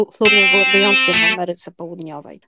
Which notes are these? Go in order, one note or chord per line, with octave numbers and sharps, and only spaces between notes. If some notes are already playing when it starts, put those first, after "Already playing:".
C4
A3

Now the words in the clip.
chlubnym wyjątkiem w Ameryce Południowej.